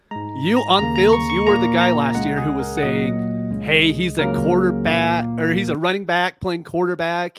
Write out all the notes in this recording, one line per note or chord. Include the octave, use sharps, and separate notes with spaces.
G#2 G#3 A#5
A#5
D#2 C#3 A#3 A#5
A#5
C#6
C#6
A#2 A#3 A#5
A#5
C#2 C#3 G#3 F#5
G#4
A#4
F#5
A#2 F#3 A#3 D#5
C#2 C#3 G#3
C#2 C#3 F#3 A#3 A#4
A#2 A#3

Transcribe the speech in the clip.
you on Fields, you were the guy last year who was saying, hey, he's a quarterback or he's a running back playing quarterback.